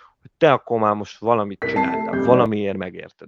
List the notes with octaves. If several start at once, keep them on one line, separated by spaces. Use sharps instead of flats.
C2 A#4 B6
C4 A5 C7
A3
F1 G3 C4 G4 G6
D4 B4 D5